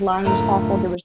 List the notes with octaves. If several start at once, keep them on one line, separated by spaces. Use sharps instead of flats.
F#2 A2 D3 A3 F4 A#5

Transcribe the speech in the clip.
line was awful. There was